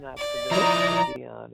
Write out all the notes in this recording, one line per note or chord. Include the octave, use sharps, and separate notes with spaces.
D5
F3 E4 D#5 A#5